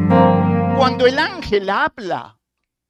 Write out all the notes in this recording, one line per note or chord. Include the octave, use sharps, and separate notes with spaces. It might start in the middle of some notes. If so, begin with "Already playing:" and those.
Already playing: G2 D3 F3
A#3 C4
A#3